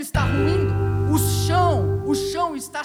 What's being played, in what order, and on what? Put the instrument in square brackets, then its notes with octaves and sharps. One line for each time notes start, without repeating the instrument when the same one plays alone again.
[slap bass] G1 E2
[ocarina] G4